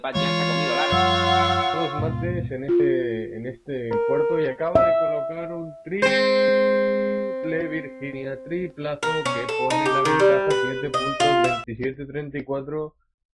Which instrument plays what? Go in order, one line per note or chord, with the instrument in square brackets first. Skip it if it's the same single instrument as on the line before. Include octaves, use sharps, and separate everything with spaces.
[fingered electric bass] E3 G#3 [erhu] F4 [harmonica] C#5
[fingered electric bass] F#2 F3 G3 [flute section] F#5 E6
[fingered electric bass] D1 G#2 B2
[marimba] F4
[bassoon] A#4
[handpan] E5
[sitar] C4 C5
[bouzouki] A#4
C#4
A4
D#4
G4
D#3
G3
B4
D#5
F4
E5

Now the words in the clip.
Pat Young se ha comido el aro. Dos mates en este, en este cuarto y acaba de colocar un triple Virginia, triplazo que pone la ventaja 7 puntos, 27-34.